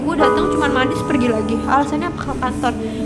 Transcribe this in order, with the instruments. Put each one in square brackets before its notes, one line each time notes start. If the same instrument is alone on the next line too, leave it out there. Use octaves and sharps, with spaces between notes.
[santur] G#4 B4 D6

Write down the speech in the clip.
gue datang cuma mandi terus pergi lagi. Alasannya apa? Ke kantor.